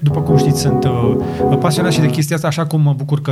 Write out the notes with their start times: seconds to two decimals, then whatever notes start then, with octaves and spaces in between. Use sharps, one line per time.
0.10 E2
0.28 C#3 G#3 B3 F#4
0.47 E2
0.66 C#3 G#3 B3 F#4
0.83 E2
1.02 C#3 G#3 B3 F#4
1.21 E2
1.39 C#3 G#3 B3 F#4
1.57 B2
1.76 F#3 A3 E4
1.95 B2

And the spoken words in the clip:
După cum știți, sunt uh, pasionat și de chestia asta, așa cum mă bucur că